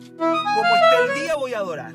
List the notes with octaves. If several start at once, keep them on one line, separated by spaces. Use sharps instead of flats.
E4
D#6
G#5
F5
E5
B4
C#5